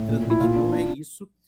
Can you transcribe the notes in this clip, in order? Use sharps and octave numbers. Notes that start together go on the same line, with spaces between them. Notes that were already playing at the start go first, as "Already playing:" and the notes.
Already playing: A2
A#2
A#2
E4
A#2 F4
D4
D4